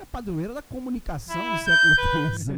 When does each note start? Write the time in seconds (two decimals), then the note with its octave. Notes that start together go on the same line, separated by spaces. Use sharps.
1.30 E4
1.67 G6
1.97 B4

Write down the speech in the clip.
a padroeira da comunicação do século XIII,